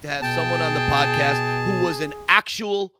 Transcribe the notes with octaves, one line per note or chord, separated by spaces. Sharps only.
B2 G#4 G5 A5